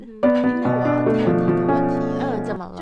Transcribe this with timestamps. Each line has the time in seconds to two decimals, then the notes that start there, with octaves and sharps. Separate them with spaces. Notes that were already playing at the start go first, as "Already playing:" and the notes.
0.23 B3 D5
0.44 B3
0.65 B2
0.85 D4
1.06 A3
1.27 F3
1.48 F3
1.69 C#4